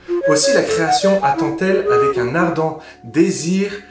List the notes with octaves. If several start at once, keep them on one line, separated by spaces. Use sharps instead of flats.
F4
C#5
C#5
A4
F#5
D5
G#5
E4
F#4
G#4
F#4
E4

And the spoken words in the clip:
Aussi la création attend-elle avec un ardent désir